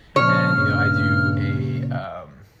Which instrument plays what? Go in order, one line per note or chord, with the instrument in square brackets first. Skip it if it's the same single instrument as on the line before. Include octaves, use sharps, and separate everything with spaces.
[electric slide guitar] A#2 C#3 [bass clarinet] F3 [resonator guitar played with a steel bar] C#5 [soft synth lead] F6
[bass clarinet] G2